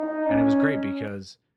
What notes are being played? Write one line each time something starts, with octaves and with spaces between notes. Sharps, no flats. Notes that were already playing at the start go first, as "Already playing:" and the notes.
Already playing: D#4
C#4